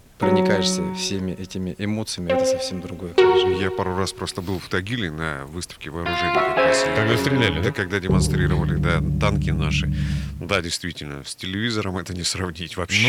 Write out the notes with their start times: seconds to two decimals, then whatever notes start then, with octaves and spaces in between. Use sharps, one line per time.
0.23 F#3
2.30 C4
3.18 F#4 A#4
6.06 F4
6.35 F#4 E5
6.57 C#3 C5 E5 G#5
8.09 C#2 G2 D3 F#3